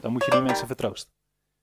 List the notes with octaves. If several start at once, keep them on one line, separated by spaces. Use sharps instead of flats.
C#5
C3 C5 D5
D#3 G3